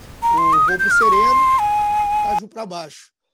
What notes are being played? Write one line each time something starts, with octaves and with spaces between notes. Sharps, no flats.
A#5
C6
D#6
G6
G6
F6
C#6
C6
G#5